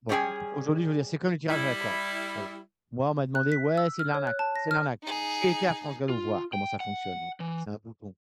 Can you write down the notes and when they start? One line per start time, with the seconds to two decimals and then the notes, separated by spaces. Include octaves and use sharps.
0.09 G3 A3 C#4 G#4 G5 G#5
1.49 G3 E4
3.35 F#6
3.52 B6
3.77 E6
3.99 F6
4.14 C#5
4.27 F#6
4.39 A5
4.56 A#6
4.71 F6
5.03 D#4 G#4
6.09 F4
6.53 G5
6.80 F#5
7.40 E3